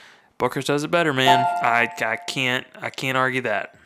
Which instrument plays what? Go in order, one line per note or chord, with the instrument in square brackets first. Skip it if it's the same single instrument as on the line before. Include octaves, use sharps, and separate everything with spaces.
[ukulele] F5 A5 A#5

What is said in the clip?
Booker's does it better, man. I, I can't I can't argue that.